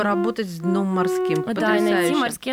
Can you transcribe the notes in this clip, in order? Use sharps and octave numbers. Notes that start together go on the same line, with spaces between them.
F4
F4
F#4
D#4
F4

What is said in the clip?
И поработать с дном морским. Да, и найти морские